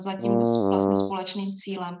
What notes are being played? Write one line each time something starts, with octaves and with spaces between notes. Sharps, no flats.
A#2
G2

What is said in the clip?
za tím vlastně společným cílem,